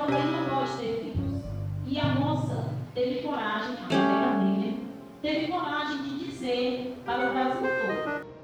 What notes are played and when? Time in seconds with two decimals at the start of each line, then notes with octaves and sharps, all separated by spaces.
0.08 C3 G#5
1.15 F1 G2 F3 C#4
1.44 G1
2.03 A2 C3 D#3 B3
3.90 A3 C#4 G4
7.19 F#5
7.35 C4
7.63 C5
7.89 D#5
8.06 D4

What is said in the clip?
também não pode ter filhos. E a moça teve coragem, a Rebeca Miller, teve coragem de dizer para o Brasil todo: